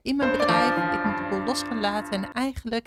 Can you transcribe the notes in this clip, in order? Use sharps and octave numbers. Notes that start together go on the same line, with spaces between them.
G2 C5
D5
F3
F3
G2